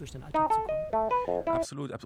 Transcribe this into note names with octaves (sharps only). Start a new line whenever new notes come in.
D#4
A4
D#5
A3
B4
F2
E4